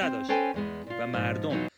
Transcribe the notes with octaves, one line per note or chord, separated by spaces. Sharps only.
C4
C#4 A4 B4 C5 G5 G#5
E2 G#3 B3
A#2 F4
G#2 F3
B2 E3 F#3 D#4 F4 F#4